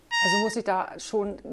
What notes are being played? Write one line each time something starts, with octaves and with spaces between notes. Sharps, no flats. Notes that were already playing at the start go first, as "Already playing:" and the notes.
A#5